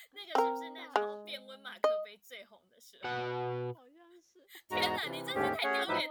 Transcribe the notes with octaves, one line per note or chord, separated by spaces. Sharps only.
C4 A#4
G#3
D#5
B2 F#5
E2 G#2 G#3 F#4 A#5
C3 E3
D#2 G#2 D3 A3 C#4 G4
A3 C#4 G#4 C#5 F#5
A2 F3 F#3 D#4 B4 E5